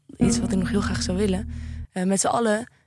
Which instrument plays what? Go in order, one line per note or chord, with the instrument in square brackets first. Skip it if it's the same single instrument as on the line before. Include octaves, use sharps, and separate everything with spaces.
[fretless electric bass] D#1 B2 A#3